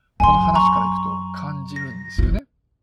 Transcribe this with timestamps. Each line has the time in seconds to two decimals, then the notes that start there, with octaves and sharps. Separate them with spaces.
0.20 F#2 F#3 G#5 C6
0.55 A#5 C#6
1.76 A#6
2.18 D#4 F4